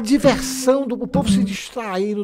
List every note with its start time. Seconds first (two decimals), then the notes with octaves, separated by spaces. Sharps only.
0.24 C4
1.15 F3
1.28 G3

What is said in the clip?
diversão do o povo se distraindo,